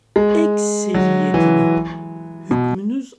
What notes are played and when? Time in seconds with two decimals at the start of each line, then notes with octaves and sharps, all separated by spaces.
0.16 G#3
0.94 F#3
1.34 E3
2.51 B2